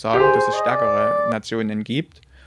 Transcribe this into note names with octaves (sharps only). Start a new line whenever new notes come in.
G4
G#4 C5
C5
D#5
D5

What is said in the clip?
sagen, dass es stärkere Nationen gibt,